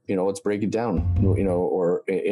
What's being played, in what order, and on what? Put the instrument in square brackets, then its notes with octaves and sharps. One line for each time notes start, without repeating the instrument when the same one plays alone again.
[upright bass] F2
G2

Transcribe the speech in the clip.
You know, let's break it down. You know, or